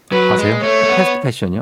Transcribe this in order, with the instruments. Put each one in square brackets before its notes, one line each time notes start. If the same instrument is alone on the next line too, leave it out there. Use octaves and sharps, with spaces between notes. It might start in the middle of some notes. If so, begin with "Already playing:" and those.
[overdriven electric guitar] F#3 [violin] B4
[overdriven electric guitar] G#3
[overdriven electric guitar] A3 [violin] C#5
[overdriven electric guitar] A3
B3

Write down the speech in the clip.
아세요? 패스트 패션이요?